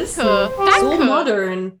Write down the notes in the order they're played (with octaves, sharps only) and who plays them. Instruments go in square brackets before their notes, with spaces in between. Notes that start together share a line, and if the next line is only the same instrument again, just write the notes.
[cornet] C5
G4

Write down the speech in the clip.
wissen? Danke. So modern.